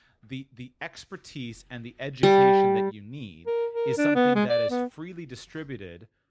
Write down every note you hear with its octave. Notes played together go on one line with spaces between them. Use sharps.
G3
A#4
A#4
D4
B3
G#3
D5
B3